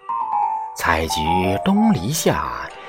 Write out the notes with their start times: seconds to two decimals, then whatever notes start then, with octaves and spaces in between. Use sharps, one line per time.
0.09 A#5 C6
0.20 A5 B5
0.32 G#5 A#5
0.42 G5 A5
1.10 G5 A5
1.26 G#5 A#5
1.43 D#5 F5
1.76 F#5 G#5